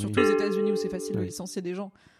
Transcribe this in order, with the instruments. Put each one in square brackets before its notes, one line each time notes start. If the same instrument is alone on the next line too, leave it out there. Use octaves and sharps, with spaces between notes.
[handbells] D4 G4 A4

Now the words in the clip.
surtout aux États-Unis où c'est facile de Oui. licencier des gens,